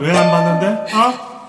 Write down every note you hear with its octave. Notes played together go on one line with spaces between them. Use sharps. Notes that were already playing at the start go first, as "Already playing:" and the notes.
D5 D#5 F#5 A5